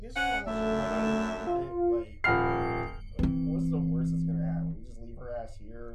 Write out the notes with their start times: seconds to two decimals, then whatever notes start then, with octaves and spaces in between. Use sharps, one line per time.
0.16 C#4 C5 F#5
0.46 F#2 A3 D4 E5
1.47 F4
2.24 D#1 F3 F#5 B5 F6 C7
3.19 E3 C4